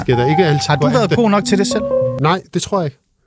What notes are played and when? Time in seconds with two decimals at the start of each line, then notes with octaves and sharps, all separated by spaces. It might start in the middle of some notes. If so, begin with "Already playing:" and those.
Already playing: F#3
0.13 G#5
0.22 G2
0.32 G5
0.52 G2
0.82 D3
1.12 G#3
1.42 B3
1.71 C#2 C#5
1.91 C5
2.01 B2